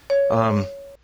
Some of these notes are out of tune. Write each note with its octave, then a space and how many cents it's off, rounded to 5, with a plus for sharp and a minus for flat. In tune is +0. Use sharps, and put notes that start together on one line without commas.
C#5 +5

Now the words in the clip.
um,